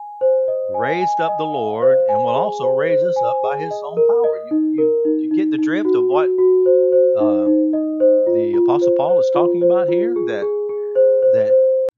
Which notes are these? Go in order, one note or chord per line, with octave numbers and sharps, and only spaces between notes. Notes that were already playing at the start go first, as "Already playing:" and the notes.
Already playing: G#5
C5
D#5
G#5
G#5
D#5
F5
C5
G#5
G#4
C5
C5
G#5
G#4
D#5
A#4
D#5
D#4
A#4
D#4
D#4
D#4
F#4
F#4
F#4
C5
C5
D#4
D#4
D#5
C5
F4
F4
C5
C5
F4
C5
F4
G#4
G#4
G#4
C5
C5
C5